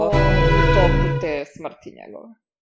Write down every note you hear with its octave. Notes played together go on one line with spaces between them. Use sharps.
D#1 C#3 E4 B4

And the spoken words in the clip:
rastao u toku te smrti njegove.